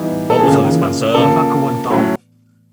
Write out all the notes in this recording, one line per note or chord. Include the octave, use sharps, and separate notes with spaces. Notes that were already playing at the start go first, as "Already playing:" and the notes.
Already playing: E3 G3 B3 D#4
A4
C#3 F3 A#3 G#4
C#3 F3 A#3 A4
A2 F#3 A3 C#4 E4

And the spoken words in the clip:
Vamos a bomba- descansar. ¿Bomba Coboltov?